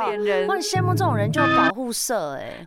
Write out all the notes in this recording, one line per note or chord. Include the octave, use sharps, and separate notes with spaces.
G#4
A2 D3 E3
C4 E4 D#5 D#6 G6 A6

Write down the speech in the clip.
臭脸人，我很羡慕这种人，就有保护色哎。